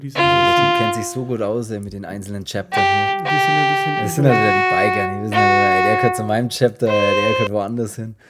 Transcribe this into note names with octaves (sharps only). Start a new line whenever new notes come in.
F4
G4
G4
F#4
F#4
C5